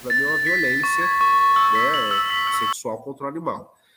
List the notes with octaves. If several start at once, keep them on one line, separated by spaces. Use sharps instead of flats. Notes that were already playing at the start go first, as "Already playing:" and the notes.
A6
A6
B6
B6
C#6
G#6
C#6
C#6
E6
B6
F#7
E6
B6
E6